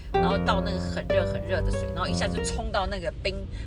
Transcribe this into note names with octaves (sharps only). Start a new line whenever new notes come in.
F2 G4
A#4
C#5
G2 D5
G2
C#5
F2
A#4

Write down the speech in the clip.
然后到那个很热很热的水，然后一下子冲到那个冰